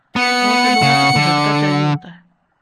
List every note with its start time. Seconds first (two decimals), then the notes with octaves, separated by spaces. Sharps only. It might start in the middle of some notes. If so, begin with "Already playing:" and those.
0.16 B3 F#5 C#7
0.82 C#3
1.16 D3